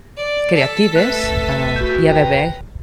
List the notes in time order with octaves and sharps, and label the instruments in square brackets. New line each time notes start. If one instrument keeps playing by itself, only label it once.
[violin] D5
A4 B6
[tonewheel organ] A3 B4 E5 [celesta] F#6
[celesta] F#4 G6
[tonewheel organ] B4 A#5 [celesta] G5